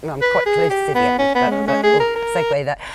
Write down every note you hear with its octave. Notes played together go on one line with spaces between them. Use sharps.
B4
G#4
G4
B3
C#4
B3
C#4
C#4
G#4
A#4
A#4